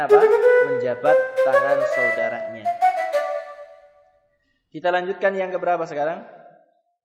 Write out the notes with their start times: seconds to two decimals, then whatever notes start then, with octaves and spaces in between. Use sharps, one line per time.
0.10 G#4
0.20 A4
0.31 A#4
0.42 B4
1.06 C5
1.37 C5
1.53 C#5
1.69 D5
1.80 D#5
1.91 E5
2.65 F5
2.82 F#5
2.97 E5
3.13 D5